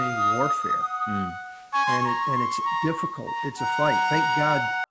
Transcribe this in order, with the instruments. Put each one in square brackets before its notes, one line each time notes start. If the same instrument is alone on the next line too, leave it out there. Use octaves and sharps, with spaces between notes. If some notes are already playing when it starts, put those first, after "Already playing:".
Already playing: [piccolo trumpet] F5 [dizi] D#6
[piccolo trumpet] F#5
[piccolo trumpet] G#5 [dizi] C#6
[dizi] C6
[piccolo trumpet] A#5 [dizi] C#6
[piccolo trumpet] C6
A#5
A#5
[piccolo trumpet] F#5 [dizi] A#5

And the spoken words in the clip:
a warfare. Mm and it and it's difficult it's a fight thank god